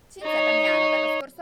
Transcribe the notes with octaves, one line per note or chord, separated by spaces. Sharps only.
D#4 C#5